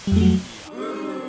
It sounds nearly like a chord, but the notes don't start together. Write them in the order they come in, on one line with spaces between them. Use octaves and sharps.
G3 F2 A3 F#3